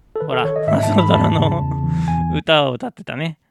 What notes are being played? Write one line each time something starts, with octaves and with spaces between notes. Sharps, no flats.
A4
D#3 B4
A4
D#3 C#5
D#5
G#2 E5
A5
G#2
B5
E2 A5
C#3
E2
E3
E2 G#5